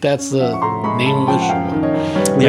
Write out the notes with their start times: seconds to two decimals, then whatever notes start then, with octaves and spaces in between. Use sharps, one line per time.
0.18 C#4
0.40 F3 E5 F#5
0.53 C#6
0.62 A2 A#5 C6
0.84 G#3 B5 C#6
1.06 C#4 A5 B5
1.27 F3 G5 A5
1.41 F#5
1.49 F#2 F5 G5
1.72 D#3
1.83 C#5 D#5
1.94 F#2
2.15 G3 B4 C#5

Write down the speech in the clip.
that's the name of a show yeah,